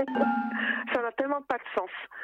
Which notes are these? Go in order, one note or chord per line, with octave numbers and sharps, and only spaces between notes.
C4
A#3
A3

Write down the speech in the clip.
Ça n'a tellement pas de sens.